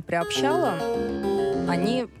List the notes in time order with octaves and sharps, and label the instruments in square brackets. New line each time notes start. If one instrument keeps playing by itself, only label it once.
[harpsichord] G#4
C3
G#4
C#4
A#3
C#2
C#2
G3
C#3
F2
C#3
C#3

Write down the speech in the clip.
приобщала. Они